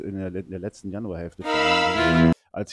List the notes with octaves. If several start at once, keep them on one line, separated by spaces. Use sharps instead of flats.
D#4 A#4 F5 B5 E6
E2 E4 F4